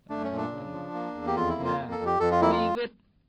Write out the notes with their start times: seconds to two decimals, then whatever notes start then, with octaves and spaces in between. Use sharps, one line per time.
0.10 A3 D4
0.24 C#4
0.31 A#2
0.37 D4
0.52 C#3
0.72 F3
0.94 A#3
1.15 E2
1.27 G4
1.35 F2 F4
1.49 E4
1.56 A#3
1.64 F4
1.78 F2
1.92 A4
1.99 F2
2.06 G4
2.20 F2 A4
2.31 F4
2.41 A#3 E4
2.52 F4